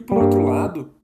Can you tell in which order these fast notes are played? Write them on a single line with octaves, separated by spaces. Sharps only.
G3 A#3 G2